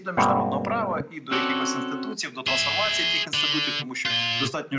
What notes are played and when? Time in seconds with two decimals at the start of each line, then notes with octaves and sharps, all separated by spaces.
0.17 G2 B2 G#3 A#3 C4
1.31 C4 C#4 F#4 A4 C#5 D5
2.47 G#4 E5
3.34 D3
4.05 A#2 F4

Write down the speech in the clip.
до міжнародного права, і до якихось інституцій, до трансформації тих інститутів, тому що достатньо